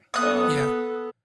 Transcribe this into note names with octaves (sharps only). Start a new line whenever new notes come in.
B3 A4 D#6 F#6